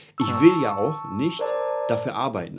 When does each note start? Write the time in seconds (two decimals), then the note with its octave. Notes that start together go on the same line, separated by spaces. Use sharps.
0.18 A5 C#6 E6
1.39 A#4 C5 D5 A5